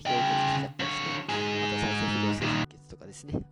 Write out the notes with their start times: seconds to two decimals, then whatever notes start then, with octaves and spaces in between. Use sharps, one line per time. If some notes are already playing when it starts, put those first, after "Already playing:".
0.06 C#3 G5
0.80 D3 C#5
1.29 G#2 G#4
2.42 A#2 D#3